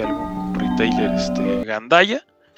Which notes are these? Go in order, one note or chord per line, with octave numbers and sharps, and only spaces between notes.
D4 A5
F#3
F#3
B3
F#5
D4 A5
F#3 F#5
E5
F#3 D5
B3
D4 D5
B4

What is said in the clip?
algún retailer este gandaya